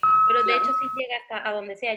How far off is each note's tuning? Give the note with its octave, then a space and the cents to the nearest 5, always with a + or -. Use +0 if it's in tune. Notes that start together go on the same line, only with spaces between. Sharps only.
E6 -45